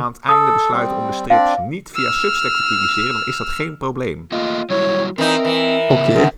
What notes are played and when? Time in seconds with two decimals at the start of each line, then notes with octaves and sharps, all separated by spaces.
0.29 A4 D#6
0.73 G3 C4
1.30 C4 D4 D5 F5
1.95 E6 F6
4.32 A3 A#3 F4 D#5
4.70 F#3 G3 E4 C#5
5.18 E3 C4 D#4 A#4
5.45 E3
5.90 C#3 B3
6.16 F#2 A#4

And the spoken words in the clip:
aan het einde besluiten om de strips niet via Substack te publiceren, dan is dat geen probleem. Oké.